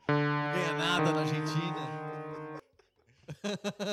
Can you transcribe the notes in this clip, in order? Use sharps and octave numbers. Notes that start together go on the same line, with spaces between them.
D3
D#3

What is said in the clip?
Não ganha nada na Argentina.